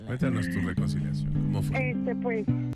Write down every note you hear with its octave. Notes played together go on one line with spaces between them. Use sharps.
G2 F3 C4
G2 D3 G#3
D3 G#3 B3
D3 G3 C4
B2 B3 D4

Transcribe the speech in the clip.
La... Cuéntanos tu reconciliación. ¿Cómo fue? Este, pues,